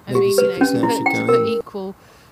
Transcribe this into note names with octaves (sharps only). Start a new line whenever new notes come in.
G4
B4
C#4
E4
G5
A#4